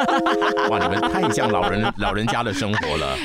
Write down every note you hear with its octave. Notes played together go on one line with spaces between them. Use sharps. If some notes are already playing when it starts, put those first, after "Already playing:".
Already playing: C5 F5
E4
G#4
C5
F5
E4
G#4
C5
F5